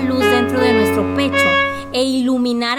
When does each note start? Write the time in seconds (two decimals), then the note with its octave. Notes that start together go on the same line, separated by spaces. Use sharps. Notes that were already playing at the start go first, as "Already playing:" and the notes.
Already playing: F#2
0.21 G#4
0.59 A4
1.33 C#5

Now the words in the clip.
luz dentro de nuestro pecho e iluminar